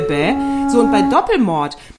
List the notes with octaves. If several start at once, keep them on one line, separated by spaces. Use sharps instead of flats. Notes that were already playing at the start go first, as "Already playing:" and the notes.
Already playing: A4
C#4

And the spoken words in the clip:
bäh. So, und bei Doppelmord